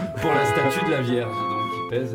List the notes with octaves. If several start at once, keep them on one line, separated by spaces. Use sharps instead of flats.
G#4 B4
C#6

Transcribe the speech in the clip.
pour la statue de la Vierge, donc qui pèse